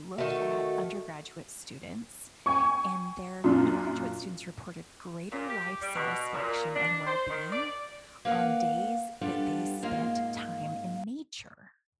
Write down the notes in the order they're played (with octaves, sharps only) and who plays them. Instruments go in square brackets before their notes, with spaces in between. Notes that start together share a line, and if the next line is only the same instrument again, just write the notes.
[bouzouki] D#3 A3 [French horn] F#4
[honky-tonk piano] G5 G#5 C#6
F#2 A#2 D4 F4
[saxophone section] A#2
G4
G3
B2
A#2
D4
C5
D#3
D5
[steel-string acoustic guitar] A#3 A#4 B4 D5 F5 F#5
G3 B3 D4 F4 G4 A4
G#2 A#3 F4 D#5 F5